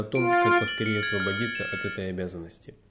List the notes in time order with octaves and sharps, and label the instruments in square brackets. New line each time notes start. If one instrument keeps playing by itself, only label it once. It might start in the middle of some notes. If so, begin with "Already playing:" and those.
[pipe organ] F4 [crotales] D7
[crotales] A6
F6
F#7
C#7
G#6
F6
F6
E7
C#7